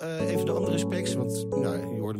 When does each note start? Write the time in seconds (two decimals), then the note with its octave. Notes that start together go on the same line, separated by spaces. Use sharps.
0.20 G#2 F#3 A3 C#4 A4 C#5
0.35 F#4 A4
0.49 G#4 B4
0.63 G#2 F#3 A3 C#4 A4 C#5
1.08 A2 F#3 C#4
1.52 A2 F#3 C#4 G#4 B4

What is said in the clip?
Uh, even de andere specs, want nou, je hoorde